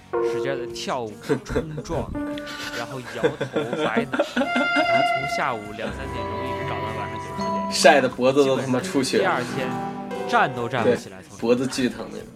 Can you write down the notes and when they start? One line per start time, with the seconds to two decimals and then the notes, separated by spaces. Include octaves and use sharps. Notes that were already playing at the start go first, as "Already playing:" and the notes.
0.13 F4 A#4
2.15 D4
4.46 F5
5.89 C2 F#2 C3 E4
6.18 D5
6.62 C#3
7.38 G3 E5 B5
8.79 C3 F#3 A3
9.16 B2 E3 F4 B4
9.47 D3 E3 G3
10.11 F#3 G4 B4 C5
10.78 E3 G#3 A#3 C4